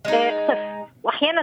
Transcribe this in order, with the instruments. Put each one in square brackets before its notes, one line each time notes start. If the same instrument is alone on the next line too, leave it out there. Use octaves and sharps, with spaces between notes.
[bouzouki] G#3 D#4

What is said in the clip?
آه، صفر. واحيانا